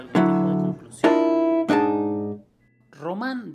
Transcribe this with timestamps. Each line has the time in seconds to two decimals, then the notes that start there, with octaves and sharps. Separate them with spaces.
0.15 D3 F#3 E4
1.04 D4 E4 F4 A#4 D5 D#5
1.68 G#2 D4 D#4 G#4 A5